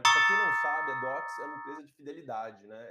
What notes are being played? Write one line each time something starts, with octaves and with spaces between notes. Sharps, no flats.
A#5 C#6 D#6 E6 A6 C#7